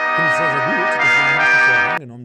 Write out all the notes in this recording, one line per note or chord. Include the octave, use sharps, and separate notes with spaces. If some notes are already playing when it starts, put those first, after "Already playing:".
Already playing: G3 B3 D#4 G4 D#5
D#5
F5
G5